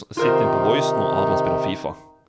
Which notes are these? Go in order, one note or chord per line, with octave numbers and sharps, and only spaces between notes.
C3 D#3 D#4 F4 A#4 C5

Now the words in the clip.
Sitt inn på Voice når Adrian spiller Fifa.